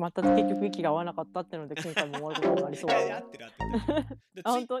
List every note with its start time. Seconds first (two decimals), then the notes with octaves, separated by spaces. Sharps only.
0.22 G3 D4 C5 F5
2.42 F3 G3 C#4 E4 F4 G4
2.88 A#3 C4 F#4 A#4 C#5 E5
3.60 A1 A#5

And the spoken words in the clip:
また結局息が合わなかったってので、今回も終わることになりそうだいや、合ね。ってる合ってる。であ、 ツイ本当？